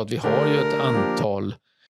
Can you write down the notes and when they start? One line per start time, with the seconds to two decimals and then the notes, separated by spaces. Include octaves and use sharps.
0.24 D3 A3 D4 G4 A#4
0.94 F3 A#3 D4 G4